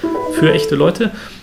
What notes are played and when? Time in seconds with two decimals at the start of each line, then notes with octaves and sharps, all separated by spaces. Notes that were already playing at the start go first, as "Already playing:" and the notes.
0.03 E4
0.15 B4
0.26 D#4
0.37 E4
0.48 A4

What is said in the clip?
für echte Leute.